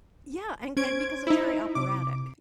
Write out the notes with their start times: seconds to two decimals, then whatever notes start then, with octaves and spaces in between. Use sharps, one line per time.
0.77 C#4 C5 G#6 D7
1.27 D#4 E4
1.75 C3 D6